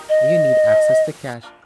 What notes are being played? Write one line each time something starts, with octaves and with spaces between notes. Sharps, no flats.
D#5